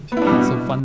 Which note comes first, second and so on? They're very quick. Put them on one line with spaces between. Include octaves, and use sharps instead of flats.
B3 E4 D4 G3 B2